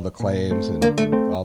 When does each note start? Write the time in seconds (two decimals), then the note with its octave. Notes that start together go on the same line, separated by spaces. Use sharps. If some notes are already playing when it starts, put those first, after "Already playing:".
0.20 A#2
0.51 A3 C4
0.81 D3 A#3
0.98 A3
1.12 A3 C4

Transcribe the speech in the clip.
the claims and deal with all